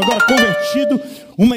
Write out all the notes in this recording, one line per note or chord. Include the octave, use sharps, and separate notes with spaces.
A#5
D#5
F6
F#5
D5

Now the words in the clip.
agora convertido, uma